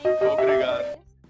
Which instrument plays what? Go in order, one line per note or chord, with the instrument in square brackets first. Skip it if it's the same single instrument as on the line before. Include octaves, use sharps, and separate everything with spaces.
[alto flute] F#4 [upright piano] D#5
[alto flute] G4 [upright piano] D#5
[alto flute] G4 [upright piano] E5
[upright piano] E5
D#5
D5